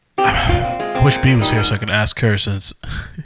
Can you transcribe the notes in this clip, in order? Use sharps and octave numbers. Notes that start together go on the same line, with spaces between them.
C4 G4
A#2
A#2 F4
C4
G#3 F4
C4
A#2
A#2
G3 D#4
G#2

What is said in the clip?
I wish B was here so I could ask her since